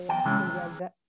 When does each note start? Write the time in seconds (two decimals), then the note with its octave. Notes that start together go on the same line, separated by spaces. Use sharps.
0.09 E2 G5
0.25 C3 E3 G#3 C#4